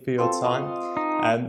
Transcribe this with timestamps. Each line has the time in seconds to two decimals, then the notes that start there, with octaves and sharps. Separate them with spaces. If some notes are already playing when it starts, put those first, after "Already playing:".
0.18 C4 F4 A4
0.44 D#5 F5 C6
0.97 D#4